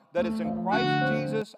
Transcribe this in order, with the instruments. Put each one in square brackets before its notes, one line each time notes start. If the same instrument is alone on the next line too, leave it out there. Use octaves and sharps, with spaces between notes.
[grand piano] A3
F3
[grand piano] D3 [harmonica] F#4
[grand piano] C4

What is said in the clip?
that is in Christ Jesus